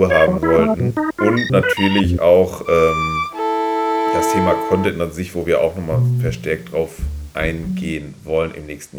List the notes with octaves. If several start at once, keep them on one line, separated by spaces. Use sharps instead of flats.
C#5
F#3
E4
A3
B2
D#4
F4
A#6
C3
B4
A#5
F2
D6
E4 A4
B2 A#3
F3
D2 D3
D3 E4
F#3